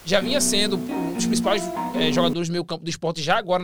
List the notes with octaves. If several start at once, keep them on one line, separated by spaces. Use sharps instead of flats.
B2 F#3 A3
C#4 D#4 F#4 A#4
A#2 F3 A#3
E4 F4
F2 G#2 B3 D#4 A#5 C6
F#3 B3 F#4 G#4 A4 C#5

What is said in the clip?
Já vinha sendo um dos principais eh, jogadores do meio campo do esporte já agora